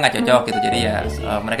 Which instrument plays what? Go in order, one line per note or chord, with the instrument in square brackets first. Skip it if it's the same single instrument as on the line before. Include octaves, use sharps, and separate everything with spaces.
[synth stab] A#3
F#5
F2
D2